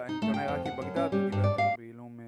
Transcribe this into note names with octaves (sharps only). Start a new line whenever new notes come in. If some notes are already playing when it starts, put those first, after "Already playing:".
D#4
A3
G5
F2
F#5
F#2
C#4
G3
G2
D5
F5